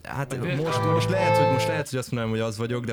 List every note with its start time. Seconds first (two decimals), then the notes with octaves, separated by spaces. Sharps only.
0.23 B2
0.69 A2 E3 G4 B4
1.15 A2 E3 A4 C5